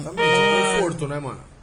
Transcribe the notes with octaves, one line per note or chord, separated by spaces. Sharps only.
A#4 D#5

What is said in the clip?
Exatamente, é um Mano, conforto, né, mano?